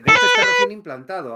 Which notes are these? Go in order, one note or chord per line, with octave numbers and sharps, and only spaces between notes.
A4
B4
A4
B4